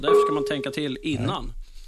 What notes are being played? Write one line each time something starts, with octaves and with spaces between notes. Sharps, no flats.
G#4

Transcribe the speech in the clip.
Därför ska man tänka till innan.